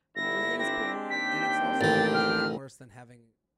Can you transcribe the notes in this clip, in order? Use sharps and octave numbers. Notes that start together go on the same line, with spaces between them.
G1 E4 A#6
C4 D4 G4 A#6
D#2 G5 B6
A1 D#3 A6
F6